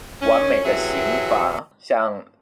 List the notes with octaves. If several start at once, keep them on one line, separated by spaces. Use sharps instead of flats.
C#4
C3 E3 F#3 G#4 E5